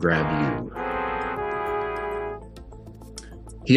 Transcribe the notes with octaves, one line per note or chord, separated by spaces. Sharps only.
B2 D#3 E3 G#3 A#3
F3 F#3 B3 C4 G#4 A4
G3 E4 F#4 G#4